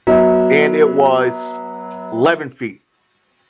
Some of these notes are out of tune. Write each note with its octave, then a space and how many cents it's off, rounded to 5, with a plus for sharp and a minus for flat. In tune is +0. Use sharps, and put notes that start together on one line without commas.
F#3 +0 B3 -25 E5 -35